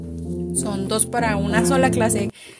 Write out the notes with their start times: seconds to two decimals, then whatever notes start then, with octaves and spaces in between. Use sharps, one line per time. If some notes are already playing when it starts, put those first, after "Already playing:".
Already playing: E2 A3
0.25 F3
0.56 C3
0.87 A3
1.19 E2
1.50 F3
1.81 A2
2.13 A3